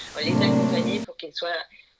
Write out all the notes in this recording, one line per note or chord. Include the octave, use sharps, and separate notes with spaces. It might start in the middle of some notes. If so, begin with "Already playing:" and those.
A2 C3 F#3 A#3 D4